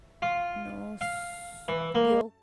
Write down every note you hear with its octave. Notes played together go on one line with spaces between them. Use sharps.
F4
F5
E3
A#3